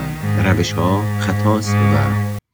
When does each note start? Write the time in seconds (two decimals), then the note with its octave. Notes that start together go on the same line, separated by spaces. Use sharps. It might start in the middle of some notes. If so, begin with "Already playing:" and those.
Already playing: D#3
0.21 G#2
0.69 G#2
1.64 G#2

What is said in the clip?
روش ها خطاست و